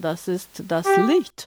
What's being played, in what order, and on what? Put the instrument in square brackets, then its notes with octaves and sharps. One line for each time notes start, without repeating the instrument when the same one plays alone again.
[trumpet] G4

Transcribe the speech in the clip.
das ist das Licht,